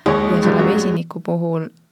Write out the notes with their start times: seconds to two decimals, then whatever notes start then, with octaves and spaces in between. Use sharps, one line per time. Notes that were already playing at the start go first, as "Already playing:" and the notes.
0.06 D#2 G#3 C#5
0.43 F#2 A#2 G3
0.59 F#3